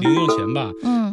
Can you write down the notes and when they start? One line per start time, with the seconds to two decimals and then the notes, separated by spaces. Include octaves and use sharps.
0.05 E4
0.17 F#4
0.28 A4